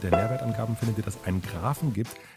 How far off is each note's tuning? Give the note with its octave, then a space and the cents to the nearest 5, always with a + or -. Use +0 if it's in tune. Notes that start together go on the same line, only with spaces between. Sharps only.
E5 +35